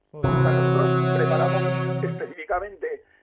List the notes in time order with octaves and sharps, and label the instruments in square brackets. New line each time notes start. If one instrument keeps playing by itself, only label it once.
[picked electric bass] C3 E3 [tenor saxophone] F#3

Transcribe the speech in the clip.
Oh, O sea, nosotros preparamos específicamente